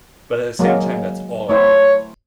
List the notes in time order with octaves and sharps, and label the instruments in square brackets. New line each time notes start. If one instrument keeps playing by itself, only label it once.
[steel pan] F#3 G#3 A#3
[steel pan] A3 E4 C5 [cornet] C#5